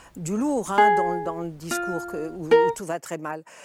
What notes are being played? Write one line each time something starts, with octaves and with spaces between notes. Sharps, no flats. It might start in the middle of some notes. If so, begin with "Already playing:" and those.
G#4
F4
A#4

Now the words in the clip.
du lourd hein, dans, le discours où, tout va très mal.